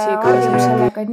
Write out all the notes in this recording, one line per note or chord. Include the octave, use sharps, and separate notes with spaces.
B2 F#4
B2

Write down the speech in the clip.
harjub see, sellega et...